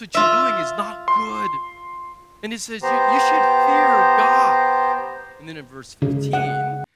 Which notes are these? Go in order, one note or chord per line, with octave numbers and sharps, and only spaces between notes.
F4 E5
C6
B3 G4 C5 A#5
C#3
F#5